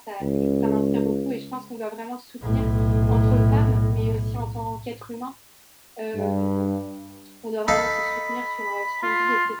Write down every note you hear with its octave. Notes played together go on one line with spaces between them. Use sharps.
C#2
B1 A2
G2
D#4 A4 F5 B5
F4